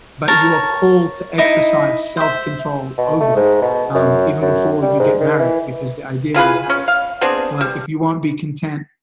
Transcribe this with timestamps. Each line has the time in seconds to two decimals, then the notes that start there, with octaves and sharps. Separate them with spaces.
0.28 A#4 C#5 A5
1.38 D#4 E4 D#5
2.17 C5 E5
2.98 B2
3.20 A3
3.36 G#2
3.62 B2
3.95 F#2
4.42 F#2
4.82 G3
5.00 G#2
5.20 D#3
5.39 E3
6.34 E3 F4 G#4 B4
6.70 C#4
6.88 F5
7.21 B3 C4 D4 G#4
7.61 G3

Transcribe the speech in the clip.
but you are called to exercise self control over it, um, even before you get married, because the idea is, hey, like if you won't be content